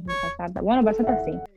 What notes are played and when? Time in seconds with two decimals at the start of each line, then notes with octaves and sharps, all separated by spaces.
0.08 C#5
0.82 A4
1.03 E5
1.07 F#5